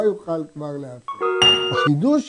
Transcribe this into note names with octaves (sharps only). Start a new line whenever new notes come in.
C#6
F#4 A#4 D#6
F7
B4 D6 F#6